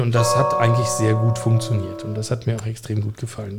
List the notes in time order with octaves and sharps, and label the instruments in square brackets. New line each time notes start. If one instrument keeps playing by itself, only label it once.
[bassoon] F#3 [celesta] B4 A#5 C#6 [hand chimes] D5
[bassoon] E4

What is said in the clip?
Und das hat eigentlich sehr gut funktioniert. Und das hat mir auch extrem gut gefallen.